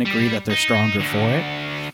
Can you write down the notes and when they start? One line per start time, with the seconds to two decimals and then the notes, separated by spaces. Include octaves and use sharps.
0.05 G3
0.50 D#4
1.00 D2